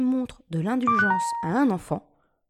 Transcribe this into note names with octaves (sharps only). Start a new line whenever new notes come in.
D6
F#6
A#5